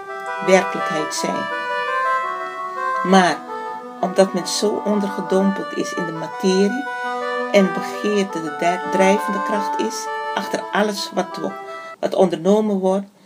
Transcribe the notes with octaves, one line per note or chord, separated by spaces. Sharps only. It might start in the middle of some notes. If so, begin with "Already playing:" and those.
Already playing: G4
E5
B4
G4
E5
D5
E4
E4
D5
B4
D5
C5
E5
F#4
E5
F#4
C5
E5
E4
B3
A4
B3
B3
F#4
B3
D4
D4
B3
B3
D4
D4
D5
D5
D5
A4
B4
F#5
F#5
F#5
B4
B3
D5
B3
G4
B3
D5
B3
A4
F#5
A4
D4
F#5
C5
D4
A4
A4
A4
D5
A4
E4
E4
E4
E4
E4
G4
E5
E5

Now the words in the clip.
werkelijkheid zijn. Maar omdat men zo ondergedompeld is in de materie en begeerte de drijvende kracht is, achter alles wat, wat ondernomen wordt,